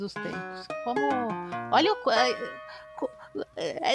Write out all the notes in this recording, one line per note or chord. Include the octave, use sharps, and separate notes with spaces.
G#3
F#3
D#5
G#4
G#2
F3
A#2
B4
D#5 C#6 D#6 F#6 A6 C7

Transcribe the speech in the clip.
os tempos. Como. Olha o. É,